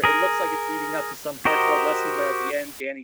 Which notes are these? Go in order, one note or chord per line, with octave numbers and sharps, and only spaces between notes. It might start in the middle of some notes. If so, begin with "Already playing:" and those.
G#4 A#4
F#4 G4 A#4 C5 D#5